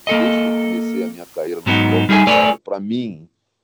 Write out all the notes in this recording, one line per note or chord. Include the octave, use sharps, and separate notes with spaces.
A#3 A4 D#5
G#2 F#3 B3 D#4
G3 D#4 G#4 E5 G#5
A3 A4 B4 C#5 D5 G#5